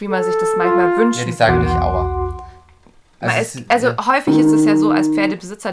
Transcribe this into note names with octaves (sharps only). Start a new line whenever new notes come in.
A4
F4
B1 E2 F#4 F#5 C6 D6
D#3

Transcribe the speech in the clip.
wie man sich das manchmal wünschen Ja, die sagen würde. nicht Aua. Es- ist, also ja. häufig ist es ja so als Pferdebesitzer,